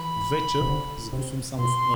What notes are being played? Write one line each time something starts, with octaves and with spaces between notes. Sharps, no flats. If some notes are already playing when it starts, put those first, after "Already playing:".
Already playing: E3 B5
C3
D3
C3
B2 C6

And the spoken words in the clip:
вечер закусвам само,